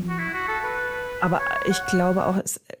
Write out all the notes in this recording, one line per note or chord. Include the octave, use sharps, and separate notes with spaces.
F#4
E4
F#4
A4
B4
C#5
C#5
F#5
F#5